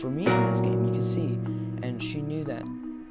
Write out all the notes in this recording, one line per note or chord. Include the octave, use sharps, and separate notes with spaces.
A#2 F#3 F#4 A#4